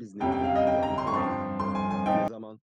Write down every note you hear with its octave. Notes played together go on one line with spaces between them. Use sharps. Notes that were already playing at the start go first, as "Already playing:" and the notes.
F2 C3 G3 C#4 G5
G5
F5
D#5
G5
A#5
C6
C#6
G2 F3 C4 C6
C6
G#5
G#5
A#2 F3 C4 D#4 G5